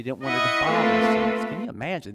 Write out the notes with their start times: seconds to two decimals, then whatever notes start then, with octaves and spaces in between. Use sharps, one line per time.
0.24 E4 D#5 F#5 C#6 D#6
0.68 A3 A#3 C4 F4 A4 B4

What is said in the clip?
didn't want to defile themselves. Can you imagine?